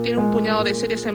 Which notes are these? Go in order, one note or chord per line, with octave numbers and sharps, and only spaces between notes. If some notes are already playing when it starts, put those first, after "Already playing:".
Already playing: A#2
G#3
A#2